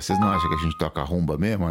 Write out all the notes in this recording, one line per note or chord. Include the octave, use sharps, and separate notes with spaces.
G#5
D#6
C6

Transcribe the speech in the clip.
vocês não acham que a gente toca rumba mesmo?